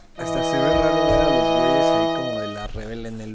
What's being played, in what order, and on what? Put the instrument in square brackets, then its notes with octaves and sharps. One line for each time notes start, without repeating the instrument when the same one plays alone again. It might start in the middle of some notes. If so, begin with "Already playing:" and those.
[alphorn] E3 [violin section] D#5